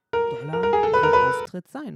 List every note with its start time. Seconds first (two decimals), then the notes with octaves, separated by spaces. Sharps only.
0.13 A#4
0.53 A#4
0.63 A#4
0.73 G#4
0.83 A4
0.94 B4
1.03 A#4
1.13 B4